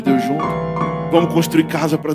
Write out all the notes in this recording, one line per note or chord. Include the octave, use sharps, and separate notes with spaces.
G3 F5
C#6
E3 C6
C6
E3 C#6
A#3 C#6